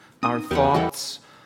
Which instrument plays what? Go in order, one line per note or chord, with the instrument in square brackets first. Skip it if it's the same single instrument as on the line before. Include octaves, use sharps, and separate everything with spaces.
[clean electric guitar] C4 D#4 [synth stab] D#6
[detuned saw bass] E2 [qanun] G4 B4 F#5 [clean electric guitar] A#4
[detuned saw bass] E3 [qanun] G3 E4 A4 [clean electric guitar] D#5 F#5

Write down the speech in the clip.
our thoughts,